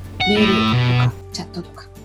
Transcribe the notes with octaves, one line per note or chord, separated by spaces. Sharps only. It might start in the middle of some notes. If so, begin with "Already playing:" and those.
F#5
A2
B2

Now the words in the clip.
メールとかチャットとか